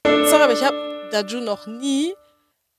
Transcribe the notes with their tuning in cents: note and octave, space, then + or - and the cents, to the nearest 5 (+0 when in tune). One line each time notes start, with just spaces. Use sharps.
D4 +10 A4 +0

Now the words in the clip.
sorry, aber ich habe Daju noch nie